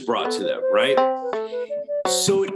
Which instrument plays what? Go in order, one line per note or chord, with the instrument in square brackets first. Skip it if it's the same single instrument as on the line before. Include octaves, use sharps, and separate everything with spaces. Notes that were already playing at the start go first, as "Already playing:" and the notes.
[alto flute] G4
[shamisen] B3 [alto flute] A4
[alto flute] C5
B4
C5
[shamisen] C4
[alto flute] B4
[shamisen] A3 [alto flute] A4
[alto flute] B4
D5
D5
[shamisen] F#3 [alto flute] C5